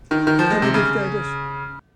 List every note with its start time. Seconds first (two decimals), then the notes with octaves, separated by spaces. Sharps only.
0.11 D#3
0.27 D#3
0.39 F3
0.50 G#3
0.62 C3
0.74 C#3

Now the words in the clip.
深めていきたいです。